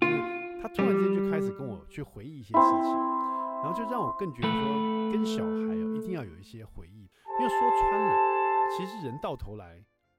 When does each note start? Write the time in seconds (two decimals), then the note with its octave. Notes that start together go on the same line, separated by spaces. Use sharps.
0.02 F4
0.79 G3
2.54 C4 E4
4.44 A3 B4
7.28 G4 A4 C5 G#5 A5